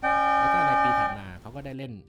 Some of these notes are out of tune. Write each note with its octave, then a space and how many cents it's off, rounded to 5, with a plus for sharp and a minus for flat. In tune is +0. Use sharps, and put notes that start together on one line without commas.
C#4 +0 D5 +45 G5 -20